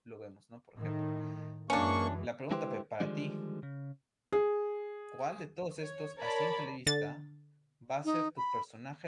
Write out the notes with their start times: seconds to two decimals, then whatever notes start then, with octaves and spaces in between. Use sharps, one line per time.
0.76 A2 D#3
1.70 F#2 E3 G#3 A#3 C#4 D4 C#6
2.51 D3 G#3 E4 G4 B4 C5
3.00 D3 D#3 F3 G3 G#3 D4
3.63 C#3
4.33 G#4
5.81 C#5
6.19 A#4 C#5 D5 A5 B5
6.87 D3 A6
8.05 D#4
8.37 B5